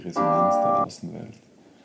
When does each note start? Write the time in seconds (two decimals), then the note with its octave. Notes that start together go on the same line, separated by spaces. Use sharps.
0.16 G3 A#3 D4 G4